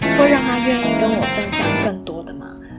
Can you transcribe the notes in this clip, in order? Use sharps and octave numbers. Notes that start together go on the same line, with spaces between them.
E3 G#3 A3 C#4 F4
B3
A#3
E3 G#3 C#4 E4
C4
D#4
G#2 E3 G3 A#3 D4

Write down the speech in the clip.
或让他愿意跟我分享更多的吗？